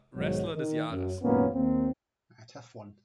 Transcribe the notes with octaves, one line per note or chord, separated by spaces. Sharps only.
B1 G#2 D#3 F#3
D#3
F#2
G#1 F#2 A#2 A#3 B3 C#4
D#2 A#3 C4